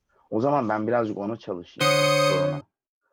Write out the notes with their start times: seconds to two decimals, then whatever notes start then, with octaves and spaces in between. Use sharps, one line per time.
1.81 D3 C5 C#5 D#6 C#7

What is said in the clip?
O zaman ben birazcık ona çalışayım ya korona.